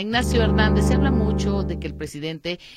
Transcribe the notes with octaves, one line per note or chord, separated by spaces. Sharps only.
D2 G3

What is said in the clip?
Ignacio Hernández, se habla mucho de que el presidente